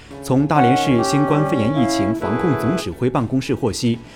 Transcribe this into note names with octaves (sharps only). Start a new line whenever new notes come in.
C#3
D#3 C#4 F#5
G4
G3
E4 F5
F#2 A3 E4 G#4 B4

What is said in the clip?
从大连市新冠肺炎疫情防控总指挥办公室获悉，